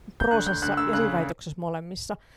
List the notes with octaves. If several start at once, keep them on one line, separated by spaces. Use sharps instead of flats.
G6
D2 F#6
D2 G6
D2 F#6
D2 E6
C#3 F#6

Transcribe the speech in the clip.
proosassa ja siinä väitöksessä molemmissa.